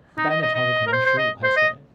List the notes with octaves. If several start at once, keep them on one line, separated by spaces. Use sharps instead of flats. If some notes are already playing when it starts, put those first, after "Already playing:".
D#4
D#5
D#5
D#5
A#4
C5
C5
D#5
C5
D#5